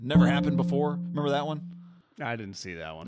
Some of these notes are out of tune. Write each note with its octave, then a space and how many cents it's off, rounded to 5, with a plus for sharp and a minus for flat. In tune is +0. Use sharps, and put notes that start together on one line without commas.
F3 +0 D4 +0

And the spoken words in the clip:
Never happened before. Remember that one? I didn't see that one.